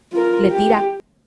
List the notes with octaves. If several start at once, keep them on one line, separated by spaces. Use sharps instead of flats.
F4 A#4
G4